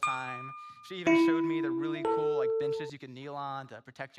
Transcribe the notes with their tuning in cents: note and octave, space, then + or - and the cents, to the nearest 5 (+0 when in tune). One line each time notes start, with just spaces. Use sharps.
D6 +45
E4 +10
A4 +25